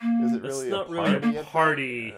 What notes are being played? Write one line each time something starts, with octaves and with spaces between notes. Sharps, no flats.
A#3
G3
A#3